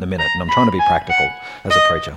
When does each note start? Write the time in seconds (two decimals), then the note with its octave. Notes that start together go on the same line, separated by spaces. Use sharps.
0.19 A#5
0.49 B5
0.79 G#5
1.09 F#5
1.70 D#5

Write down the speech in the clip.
the minute, and I'm trying to be practical as a preacher.